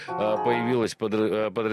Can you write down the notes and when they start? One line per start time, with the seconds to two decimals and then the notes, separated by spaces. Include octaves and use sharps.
0.08 F3 F#4
0.27 D#4
0.36 G#4
0.45 F3
0.53 F4